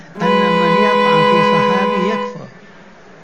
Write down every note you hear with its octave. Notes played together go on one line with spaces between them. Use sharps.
G#3 B4